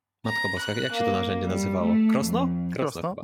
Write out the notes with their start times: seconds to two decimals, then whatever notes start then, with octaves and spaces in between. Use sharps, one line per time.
0.25 A#5
0.58 F#6
0.91 A#3
1.43 G3
1.80 A3
2.19 F2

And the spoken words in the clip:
Matko Boska, jak się to narzędzie nazywało? Krosno? Krosno, Krosno?